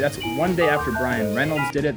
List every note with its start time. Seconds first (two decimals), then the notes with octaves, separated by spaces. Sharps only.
0.20 E4 G#5 D7 F#7
0.60 A4 F#5 G#5 D6 D#6 F7
0.77 C6 D6 G6
0.93 E5 A5 F#6 G6
1.17 A4 C5 D#5
1.56 G#5 B5 F6 B6 D#7 F7